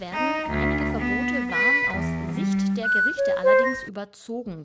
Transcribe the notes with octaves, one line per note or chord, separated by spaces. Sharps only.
D#4
D2
B3
B4
E2
G3
F#6
C#5
C5
A#6